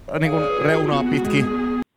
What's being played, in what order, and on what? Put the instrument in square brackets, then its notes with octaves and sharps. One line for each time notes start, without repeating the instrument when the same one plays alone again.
[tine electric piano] C#5
[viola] G#4 [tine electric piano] F5
[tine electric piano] D5
C#5
B4
F#4
F4
[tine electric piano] B3 [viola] F#4
[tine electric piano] B3
G#3
[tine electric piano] G#3 [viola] G#4
[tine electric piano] B3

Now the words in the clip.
niin kuin reunaa pitki.